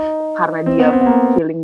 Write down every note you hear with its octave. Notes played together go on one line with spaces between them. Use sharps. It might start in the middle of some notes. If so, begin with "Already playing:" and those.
Already playing: D#4
C4
B3
C4
B3
A#3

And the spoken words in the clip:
karena dia feeling